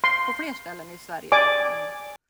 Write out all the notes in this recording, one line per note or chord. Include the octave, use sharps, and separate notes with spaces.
C6
D5 G#5 D6